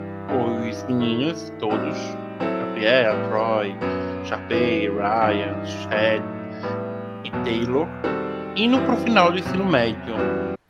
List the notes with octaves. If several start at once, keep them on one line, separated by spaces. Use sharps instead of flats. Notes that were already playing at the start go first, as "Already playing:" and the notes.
Already playing: G2 E3 G3
G2 E3 B3 D#4 G4
D#3 A3 E4
A2 G3 C4 D#4 F#4
F#3 C4 E4 A4
A2 G3 B3
F#2 F#3 B3
F#2 E3 B3
G2 E3 G3 D#4
A2 F#3 A3 D#4 A4
A2 G3 B3 E4
E2 B2 F#3 B3
D#3 G3 C4 F#4 A4
F#2 E3 G3 C4 E4
E2 C3 F#3
F#2 E3 G3 B3 F#4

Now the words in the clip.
os meninos todos. Gabriel, Troy, Sharpay, Ryan, Chad e Taylor. Indo pro final do ensino médio.